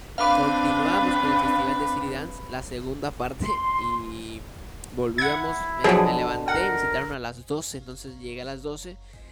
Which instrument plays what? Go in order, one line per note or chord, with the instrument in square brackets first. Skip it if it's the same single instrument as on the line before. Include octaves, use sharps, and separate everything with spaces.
[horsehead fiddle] C4 D4 [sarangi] B4 [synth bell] F5 D6
[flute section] C6
[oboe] E4 [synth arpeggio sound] F#5 G#6
[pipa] B2 D3 [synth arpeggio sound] F3 F#3 G#4
[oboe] A#4 [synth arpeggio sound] F#5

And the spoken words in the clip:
continuamos con el festival de City Dance, la segunda parte y volvíamos, me, levanté y me citaron a las 12, entonces llegué a las 12,